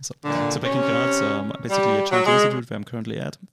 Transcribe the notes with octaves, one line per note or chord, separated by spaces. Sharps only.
A#2 D3
C3 C#4
G3
F#3
G#3